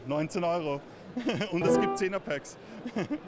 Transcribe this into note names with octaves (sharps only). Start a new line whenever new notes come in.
E3
B3
G4